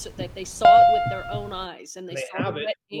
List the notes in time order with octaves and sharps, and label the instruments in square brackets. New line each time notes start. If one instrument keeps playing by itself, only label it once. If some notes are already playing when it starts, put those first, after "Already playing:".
[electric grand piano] F5